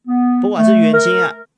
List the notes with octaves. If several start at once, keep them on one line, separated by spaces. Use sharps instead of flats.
B3
A3
A#4